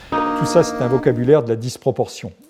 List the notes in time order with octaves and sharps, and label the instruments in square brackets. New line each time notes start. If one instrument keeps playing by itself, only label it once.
[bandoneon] A#3 [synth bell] D4 [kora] D#4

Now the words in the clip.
Tout ça, c'est un vocabulaire de la disproportion